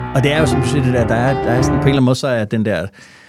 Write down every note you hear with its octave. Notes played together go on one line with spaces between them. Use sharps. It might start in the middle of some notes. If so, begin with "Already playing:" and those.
Already playing: B1 B2
F1 E2 B2 G4
F4
G1 G2 F3
G4
E4
E1 D2 D3 F3 D4